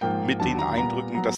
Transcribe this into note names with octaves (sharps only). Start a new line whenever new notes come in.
G#2 F3 A#3 G5
D#2 D3 F#3 A5
A#5
A#2 G3 B3 A#5
A#2 F#3 B3 A#5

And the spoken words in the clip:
mit den Eindrücken, dass